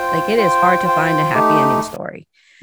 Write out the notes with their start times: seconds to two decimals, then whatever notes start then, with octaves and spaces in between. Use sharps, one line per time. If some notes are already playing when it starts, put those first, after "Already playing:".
Already playing: F4 C5 G5
0.37 F4 C5 G5
0.85 F4 C5 G5
1.34 A3 D#4 G4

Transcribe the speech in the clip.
Like it is hard to find a happy ending story.